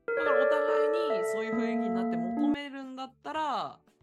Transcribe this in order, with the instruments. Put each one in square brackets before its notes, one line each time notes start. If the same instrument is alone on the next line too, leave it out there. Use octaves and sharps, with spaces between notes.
[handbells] A#4
C#5
A4 D5
A4
A4 E5
A#3
A#3
D4